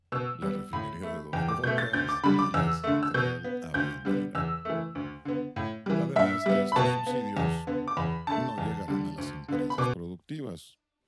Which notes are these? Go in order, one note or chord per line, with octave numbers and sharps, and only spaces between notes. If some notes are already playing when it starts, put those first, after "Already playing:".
B2 E6
G3 B3
A2 B5
A3
E2 G5
D6
B2 A3 G6
A6
D2 G6
D6
D3 G3 B5
D6
E2 E6
D3 A3
E6
B2 G6
B3
D2 G6
D3 G3 B3
E2 E6
E3 A3
D2
D3 B3
A2
E3 G3
G2 E5
G3 B3
B5
B2 A5
B3
E2
D3 B3
D6
E2 B5
D3 A3 A5
E2
D3 G3
D2
D3 B3
B5
B2 D6